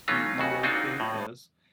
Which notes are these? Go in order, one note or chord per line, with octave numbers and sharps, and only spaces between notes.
E3 F#3 A3 C#4 D#4 F4
D#2 C#3 F#4
A#3 C4 D4 D#4 F4 F#4
A2